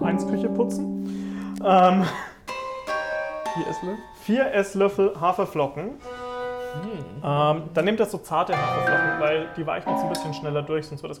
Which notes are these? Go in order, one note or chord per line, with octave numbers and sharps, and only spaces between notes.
G3 C#4
C5 B5 C6
D#4 C#5 G5 B5
A5 A#5
B3 B4
F#2 B2 F3 D5 D#5 F#5
E3 F4 G6
A3 C#4 C#5 D#5 G5 B5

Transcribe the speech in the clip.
eins Küche putzen. Ähm, Vier Esslöffel? 4 Esslöffel Haferflocken. Hm. Ähm, dann nehmt das so zarte Haferflocken, weil die weichen jetzt ein bisschen schneller durch, sonst wird das